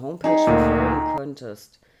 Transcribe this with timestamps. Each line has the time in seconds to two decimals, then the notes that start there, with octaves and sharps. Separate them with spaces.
0.24 D#4 G#4 G5
0.47 D2 A#2